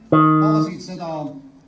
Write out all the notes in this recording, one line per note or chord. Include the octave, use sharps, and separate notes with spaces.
D#3